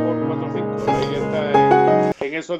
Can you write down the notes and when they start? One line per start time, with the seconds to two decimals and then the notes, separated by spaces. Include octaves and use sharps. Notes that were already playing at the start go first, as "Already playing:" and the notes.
Already playing: A#2 D#4 D#5
0.21 C#3
0.55 G#3
0.87 C#3 G#4 G#5
1.21 G#3
1.54 C#3 G#4 G#5
1.71 F#4 F#5
1.87 F#3 D#4 D#5